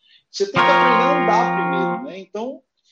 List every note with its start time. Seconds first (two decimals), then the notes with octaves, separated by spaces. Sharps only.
0.56 F3 C4 F4 A#4 C#5